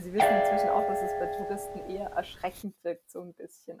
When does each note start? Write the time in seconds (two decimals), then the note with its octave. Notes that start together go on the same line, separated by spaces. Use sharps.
0.20 G#4 A#4 D5 E5 F5 G5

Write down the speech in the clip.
Sie wissen inzwischen auch, dass es bei Touristen eher erschreckend wirkt, so ein bisschen.